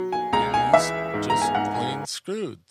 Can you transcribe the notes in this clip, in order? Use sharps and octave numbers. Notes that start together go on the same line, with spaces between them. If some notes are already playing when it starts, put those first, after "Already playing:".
Already playing: F#3
G#5
C#2 A#5
G#5
E3 E5
G#2
A#5
G#5
G#2 F#5
G#5